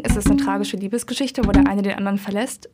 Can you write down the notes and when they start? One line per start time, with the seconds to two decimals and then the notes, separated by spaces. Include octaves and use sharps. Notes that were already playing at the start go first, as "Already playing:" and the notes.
0.09 B3
0.26 C#4
1.43 B3
1.54 C#4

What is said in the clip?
Ist es eine tragische Liebesgeschichte, wo der eine den anderen verlässt?